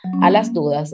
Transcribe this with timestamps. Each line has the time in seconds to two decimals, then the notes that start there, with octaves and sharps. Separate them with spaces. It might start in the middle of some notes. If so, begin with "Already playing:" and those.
0.04 F#3
0.13 C#4
0.22 A#3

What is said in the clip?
a las dudas.